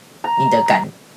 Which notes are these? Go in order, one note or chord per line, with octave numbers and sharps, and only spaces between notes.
A#5